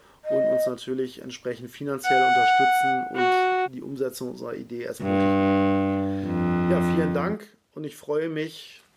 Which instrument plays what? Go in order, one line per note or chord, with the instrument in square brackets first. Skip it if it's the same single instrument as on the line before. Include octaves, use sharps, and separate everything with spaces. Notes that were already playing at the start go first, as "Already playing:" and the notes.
[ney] D#5
[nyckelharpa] F#5
F#4
[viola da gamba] G2
F2